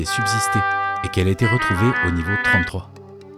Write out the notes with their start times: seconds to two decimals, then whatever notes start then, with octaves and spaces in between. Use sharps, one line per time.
0.07 G4
1.42 E4
1.59 D#4
1.76 C#4
1.93 B3
2.27 B3
2.43 B3